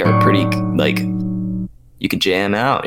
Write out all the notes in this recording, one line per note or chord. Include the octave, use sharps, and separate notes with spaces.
A2 F#3 D4 D#4 C#6 D7